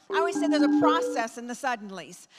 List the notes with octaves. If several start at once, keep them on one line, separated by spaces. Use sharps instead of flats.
G4
D4
D4
B4